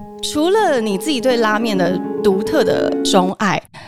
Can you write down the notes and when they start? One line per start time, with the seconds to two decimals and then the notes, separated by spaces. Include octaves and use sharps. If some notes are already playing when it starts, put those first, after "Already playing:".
Already playing: G#3
0.59 B3
0.67 A3
0.76 G#3
1.19 G#3
1.30 D4
1.40 F4
1.51 C#4
1.62 D4
1.76 F#3
1.90 G#3
2.04 A3
2.17 G#3
2.31 A3
2.45 B3
2.60 C#4
2.74 F4
2.89 F#4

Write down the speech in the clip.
除了你自己对拉面的独特的钟爱，